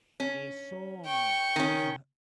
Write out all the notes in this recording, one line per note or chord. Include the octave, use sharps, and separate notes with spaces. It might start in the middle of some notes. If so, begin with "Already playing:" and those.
C#4
G5 C#6
D#3 C#4